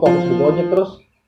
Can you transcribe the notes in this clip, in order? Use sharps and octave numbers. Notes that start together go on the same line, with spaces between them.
F3